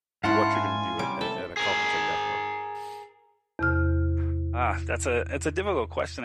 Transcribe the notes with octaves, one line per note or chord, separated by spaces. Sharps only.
G#2 C#4 E4 A#4 F5 F#5 A5 C6
G#5
C3 G3 C#4 D6
A4 E5
G#4 A#4
E2 C3 F6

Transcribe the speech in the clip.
what you're going to do at, at, a conference like DEF CON? Ah, that's a it's a difficult question.